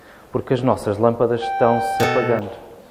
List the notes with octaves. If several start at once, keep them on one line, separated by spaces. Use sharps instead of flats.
G5
B2 A4